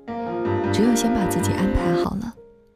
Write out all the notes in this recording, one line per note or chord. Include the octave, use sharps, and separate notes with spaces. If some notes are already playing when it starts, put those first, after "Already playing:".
A#3
F3
G2
G2
A#3
F3
G2
G2
C4
F3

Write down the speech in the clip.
只有先把自己安排好了，